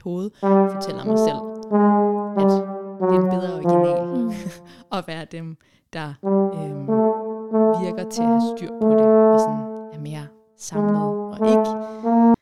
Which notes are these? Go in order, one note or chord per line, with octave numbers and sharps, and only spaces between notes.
G3
A3
G#3
G3
F#3
F3
G3
A3
A3
A#3
A3
G#3
A3
A#3